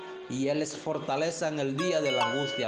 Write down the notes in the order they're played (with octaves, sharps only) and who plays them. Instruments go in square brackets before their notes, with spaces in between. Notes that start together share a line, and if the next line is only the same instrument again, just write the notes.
[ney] C#5 [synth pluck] C#6 G#6
[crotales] C#7 F#7
[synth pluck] A5 C6 [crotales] F#6